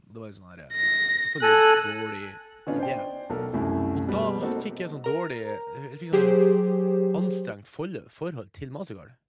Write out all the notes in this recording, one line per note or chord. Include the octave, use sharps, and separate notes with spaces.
A#6
A4 G#5 F#6
D3 B3 C#4 D#4 F4
C5 D5 G5
B1 A4 A#4
C2 F#2 A3 E4
B2 G3 G#3 B3
A#3 C4 D#4 F#4 A4
A#4 A#5
F#3 G4 G#4 C5